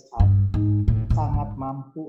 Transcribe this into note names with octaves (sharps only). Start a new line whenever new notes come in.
G2
G#2
A2
A2
G#2